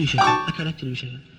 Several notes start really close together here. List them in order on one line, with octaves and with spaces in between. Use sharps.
G5 D6 C#6 A5